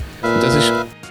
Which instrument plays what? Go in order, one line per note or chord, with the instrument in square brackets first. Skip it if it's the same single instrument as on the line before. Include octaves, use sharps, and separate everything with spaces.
[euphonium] A#2 [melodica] B4 E5 F5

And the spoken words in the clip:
Und das ist